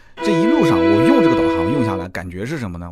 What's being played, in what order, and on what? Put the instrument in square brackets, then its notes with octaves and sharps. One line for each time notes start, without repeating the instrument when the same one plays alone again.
[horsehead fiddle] E4 B4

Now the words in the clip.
这一路上我用这个导航用下来，感觉是什么呢？